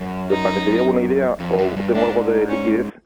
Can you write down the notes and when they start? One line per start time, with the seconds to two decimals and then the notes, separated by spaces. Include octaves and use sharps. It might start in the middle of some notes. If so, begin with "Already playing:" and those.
Already playing: F#2
0.31 D#4
1.40 F2
1.58 F#2
1.77 G2
1.94 G#2 D4
2.49 C#4